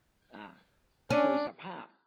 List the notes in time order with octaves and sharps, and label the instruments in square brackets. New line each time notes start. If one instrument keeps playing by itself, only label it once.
[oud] C#4 [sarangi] D4